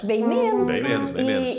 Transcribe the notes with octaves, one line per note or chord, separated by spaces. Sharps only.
A#3
B3
C#4